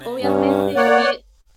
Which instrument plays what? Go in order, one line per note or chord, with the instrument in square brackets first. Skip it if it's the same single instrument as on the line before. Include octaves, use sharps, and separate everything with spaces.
[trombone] G2 [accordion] C#4
[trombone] A#3 [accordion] C#5 D5 F#5